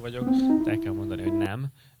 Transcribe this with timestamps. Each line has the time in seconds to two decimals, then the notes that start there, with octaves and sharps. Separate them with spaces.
0.21 B3
0.27 C4
0.38 C4
0.50 D#4
0.60 E4
1.26 E4